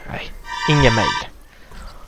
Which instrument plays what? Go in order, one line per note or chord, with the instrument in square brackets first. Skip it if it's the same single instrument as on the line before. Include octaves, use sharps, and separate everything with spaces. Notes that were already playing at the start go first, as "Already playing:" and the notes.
[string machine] A#5 B5 D6 G6 A6 A#6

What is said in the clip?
Nej, ingen mail.